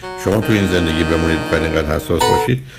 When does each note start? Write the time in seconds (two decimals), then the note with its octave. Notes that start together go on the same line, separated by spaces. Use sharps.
0.03 F#3
0.42 A#1 D#3
2.21 B2 A4 B4 F#5 A#5